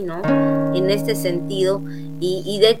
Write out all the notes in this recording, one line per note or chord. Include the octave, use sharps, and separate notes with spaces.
D#3 C#4